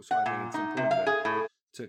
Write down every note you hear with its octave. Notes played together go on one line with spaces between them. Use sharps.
F#5
A#2
D#4
C3
F5
G#4
A2